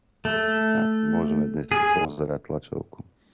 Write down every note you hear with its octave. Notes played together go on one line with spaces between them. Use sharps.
A3
G#4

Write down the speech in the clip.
tak môžeme dnes pozerať tlačovku.